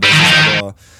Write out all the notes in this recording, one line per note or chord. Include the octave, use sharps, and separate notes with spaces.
G3
D#3
F2
D#3